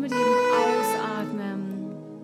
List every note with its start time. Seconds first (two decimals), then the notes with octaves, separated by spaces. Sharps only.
0.12 B4
0.53 A4